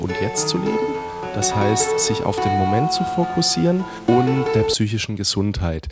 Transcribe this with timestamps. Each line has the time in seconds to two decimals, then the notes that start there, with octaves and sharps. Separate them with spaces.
0.08 F#3 A4
0.37 D#3
0.65 F2 A4
0.94 F2
1.23 F#3
1.42 F#4
1.51 F2
1.61 F#4
1.80 F2 A4
2.08 F2
2.37 A2 F#4
2.65 A2
2.94 F3
3.23 F3
3.51 F3
3.79 A2
4.08 A2 F#4
4.27 A4
4.36 A2
4.46 A4